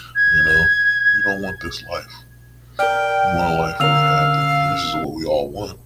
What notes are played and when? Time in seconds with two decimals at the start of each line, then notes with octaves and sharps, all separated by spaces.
0.16 G#6
2.79 A#4 D5 G5 F6
3.80 D3 C#4 A#4 F5 E6 F7